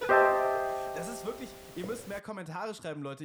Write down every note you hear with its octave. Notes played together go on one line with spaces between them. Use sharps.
G4 C5 D#5 E5 G5 A5